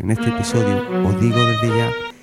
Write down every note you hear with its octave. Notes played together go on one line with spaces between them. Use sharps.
A#3
B3
F#3
D#5
A#4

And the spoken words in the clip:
en este episodio, os digo desde ya